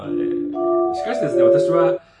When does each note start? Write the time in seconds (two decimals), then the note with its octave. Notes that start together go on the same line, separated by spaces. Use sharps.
0.04 D4 F4
0.53 F4 E5 F#5 D6
0.97 D5 E5
1.30 F4 G4 C#5